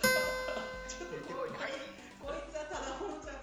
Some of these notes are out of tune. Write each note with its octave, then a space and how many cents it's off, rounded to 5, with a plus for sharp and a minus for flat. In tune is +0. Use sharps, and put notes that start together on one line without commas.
C5 -30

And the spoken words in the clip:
ちょっとこい。こい。つはただもんじゃない。